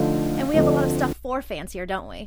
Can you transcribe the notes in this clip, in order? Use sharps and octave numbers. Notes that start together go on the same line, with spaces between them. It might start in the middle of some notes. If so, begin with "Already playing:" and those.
Already playing: D3 F3 A3 D#4 F5
D2 D3 F3 A3 C4 D#5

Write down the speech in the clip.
And we have a lot of stuff for fans here, don't we?